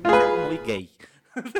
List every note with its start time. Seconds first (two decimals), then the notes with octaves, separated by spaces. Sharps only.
0.05 F4
0.09 G#4
0.13 B4